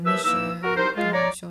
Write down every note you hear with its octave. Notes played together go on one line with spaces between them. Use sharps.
D#2 F3 B4 E5 E6
E3 A#3 D#4 E6
F#4 A#4
C2 D#4 A#4 C5
G#3 F4
C#5 D5 A#5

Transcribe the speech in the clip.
мы же, по-моему, все